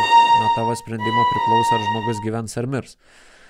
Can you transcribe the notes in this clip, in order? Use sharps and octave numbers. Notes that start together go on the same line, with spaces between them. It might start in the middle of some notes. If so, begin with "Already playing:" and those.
Already playing: A#5
B5
A#5